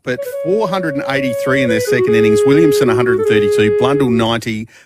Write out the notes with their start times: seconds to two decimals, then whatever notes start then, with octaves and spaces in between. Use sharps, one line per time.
0.18 C#5
0.26 B4
0.33 C#5
1.68 B4
1.87 G#4
1.97 F#4
2.08 G#4
2.86 F#4
3.06 F#4
3.18 A4
3.25 G#4
4.04 F#4